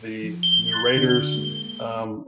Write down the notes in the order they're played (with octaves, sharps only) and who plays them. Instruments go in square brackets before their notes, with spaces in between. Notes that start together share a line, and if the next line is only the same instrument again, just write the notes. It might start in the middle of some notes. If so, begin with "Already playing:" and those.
[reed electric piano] F3
[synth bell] G7
[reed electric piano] C6 F#6 A6
D3 D4 F#4
G#3 A#3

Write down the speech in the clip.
the new Raiders um,